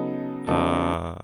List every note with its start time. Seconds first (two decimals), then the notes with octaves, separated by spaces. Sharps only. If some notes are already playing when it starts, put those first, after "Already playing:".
Already playing: C#3 F#3 B3 D#4 A4
0.47 C#3 F#3 B3 D#4 A4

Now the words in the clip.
a